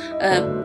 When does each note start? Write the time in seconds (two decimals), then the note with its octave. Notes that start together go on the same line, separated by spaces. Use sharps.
0.11 D#5
0.21 D5
0.30 G1 F#2 F#3 A3 A4 C5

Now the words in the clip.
呃。